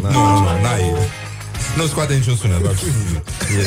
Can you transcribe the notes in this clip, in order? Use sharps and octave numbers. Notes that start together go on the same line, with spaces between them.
D4
E3
E3
D3